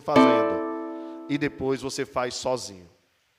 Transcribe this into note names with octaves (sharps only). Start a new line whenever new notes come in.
C4 E4 A4 D5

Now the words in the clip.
fazendo. E depois você faz sozinho.